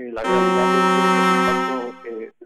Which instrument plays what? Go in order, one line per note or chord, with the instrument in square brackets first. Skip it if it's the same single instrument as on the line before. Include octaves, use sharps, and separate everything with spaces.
[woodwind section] F#3 F#4 A#5 [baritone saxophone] C4